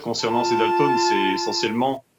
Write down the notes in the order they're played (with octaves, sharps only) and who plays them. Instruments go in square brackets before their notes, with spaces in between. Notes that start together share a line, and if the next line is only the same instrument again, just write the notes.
[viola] F4 A5